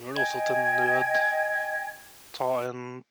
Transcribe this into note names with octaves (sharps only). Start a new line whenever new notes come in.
D#5 G5 G#5 G#6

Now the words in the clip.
vel også til nød ta en